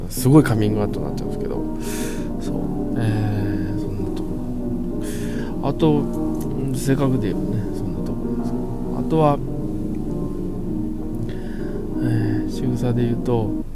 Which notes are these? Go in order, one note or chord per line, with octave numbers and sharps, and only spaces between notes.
F1
D#2 D#3 F#3
G#1
G#2 F3 G#3
B1
B2 F#3 D4
D2
D3 G#3
D#2
D#3 A#3 D#4
A#2
G#3 D#4 F#4
F#1
F#2 F3 A#3 D4
G#1
F#2 D3 F#3
D2
D3 G#3 B3
G#2
F#3 D4 F#4
G#1
F#2 D#3 G#3 D#4
F2
D3 G#3 D#4
D#2
D#3 F#3 D4 F4
F2
F3 B3
B1
A#2 F#3 D4 F4
F2
D#3 G#3 D4 F4
A#2
F3 G#3 D4
F#1
F2 D#3
A#2
F#3 A#3
F2
D#3 A#3 D#4
D2
D3 G#3
B1
A#2 F3
F2
F3 G#3 D4
F#2
D3 G#3 D#4 F#4
G#2
F#3 D4 F4
F2
F3 A#3
B1
B2 F#3 A#3 F4
B1
B2 A#3
B1
B2 A#3
D#2
D3 F3
F1
D#2 D3
G#2
F3 A#3
D2
D3 F3
F#2
F3 G#3
A#1
G#2 D#3 A#3
F2
D#3 A#3
A#1
A#2 F#3
G#2
F3 G#3 D4 F#4
D#2
D#3 F#3 B3 D#4
G#1
F#2 D#3 F#3
G#2
F#3 A#3 D#4
B1
A#2 G#3 D4
G#1
F#2 F3 A#3
G#1
D#3 A#3 D#4